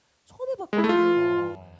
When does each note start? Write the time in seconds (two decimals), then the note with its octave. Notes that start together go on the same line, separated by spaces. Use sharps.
0.73 G#3
0.78 E4
0.84 A3
0.89 F4